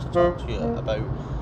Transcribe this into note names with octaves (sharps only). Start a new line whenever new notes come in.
F3
A#3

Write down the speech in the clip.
to talk to you about